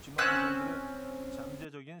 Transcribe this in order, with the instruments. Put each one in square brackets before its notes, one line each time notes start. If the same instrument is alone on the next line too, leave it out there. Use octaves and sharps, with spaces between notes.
[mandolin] C4 C#4 E6 F#6